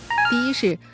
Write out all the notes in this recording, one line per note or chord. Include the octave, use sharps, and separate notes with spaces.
A#5
G#5
F6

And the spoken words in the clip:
第一是